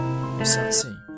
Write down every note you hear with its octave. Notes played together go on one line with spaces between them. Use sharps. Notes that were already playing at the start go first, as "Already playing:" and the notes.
Already playing: C3 E4
A3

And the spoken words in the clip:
我相信